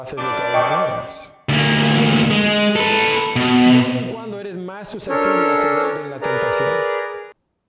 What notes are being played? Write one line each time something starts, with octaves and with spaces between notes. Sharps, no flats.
F#2 D4 D5
D#5 G5 C#6
D2 A#3
G#3
A4 B4
B2
C#4 D4 A4 A#4 C#5
G#4 A#4 B4 D5 A#5